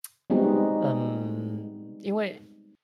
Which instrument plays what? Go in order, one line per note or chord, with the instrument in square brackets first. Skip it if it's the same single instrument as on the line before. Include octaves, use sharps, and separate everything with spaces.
[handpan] G3 G#3 B3 C4 D#4 F#4